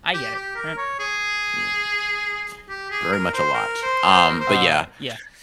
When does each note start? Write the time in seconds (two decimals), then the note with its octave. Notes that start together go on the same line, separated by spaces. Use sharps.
0.14 G4
0.35 G4
0.56 A#4
0.78 C#5
0.99 G#4
2.69 G4
2.91 G#4
3.12 A#4
3.34 C5
3.54 A#4
3.83 C5
4.12 C5
4.30 A#4
4.40 C5